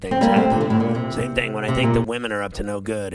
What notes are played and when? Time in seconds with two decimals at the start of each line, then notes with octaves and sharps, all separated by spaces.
0.11 C4
0.21 G3 A#3
0.36 A3 C4
0.51 A#2 D3
0.61 C3
0.70 A2
0.80 A#2
0.95 C3
1.68 C3
1.83 A#2